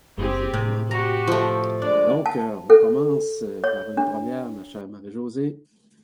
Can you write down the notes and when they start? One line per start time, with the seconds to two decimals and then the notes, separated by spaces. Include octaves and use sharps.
0.18 F#1 C4 G4 G#4
0.54 A2 C3
0.91 F#4 G4 A#5
1.27 F3 A3
1.82 G#3 D4 D5
2.26 A5
2.70 A4
3.64 C#5
3.97 D4